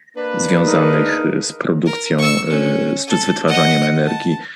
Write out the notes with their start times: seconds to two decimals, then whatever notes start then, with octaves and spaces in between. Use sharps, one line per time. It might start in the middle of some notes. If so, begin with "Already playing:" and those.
0.16 A#3 D4 B4
0.66 D#4 G#4 A#4
1.86 A#4
2.18 C#6 E6
2.50 C#4
3.07 A4
3.48 D#5 F#5
4.06 A5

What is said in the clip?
związanych z produkcją czy z wytwarzaniem energii